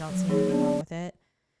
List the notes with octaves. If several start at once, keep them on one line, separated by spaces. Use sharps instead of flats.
F#3
A#3 D#4 G#4 C#5
B3 D4